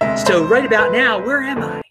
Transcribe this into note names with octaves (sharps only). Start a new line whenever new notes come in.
E1 D2 C3 G#3 C4 E5
C5
B4
F2 D3 A3 C4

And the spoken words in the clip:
So right about now, where am I?